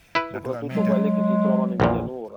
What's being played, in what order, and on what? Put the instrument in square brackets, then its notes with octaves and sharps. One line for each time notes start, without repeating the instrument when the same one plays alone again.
[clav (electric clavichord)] E4 B4
[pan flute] F#3 [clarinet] G#3
[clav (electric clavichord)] A#1 E2 A#2